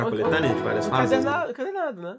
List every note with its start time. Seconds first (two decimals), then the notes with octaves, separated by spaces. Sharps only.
0.24 F#2 E3 B4
0.43 E4
0.50 F#4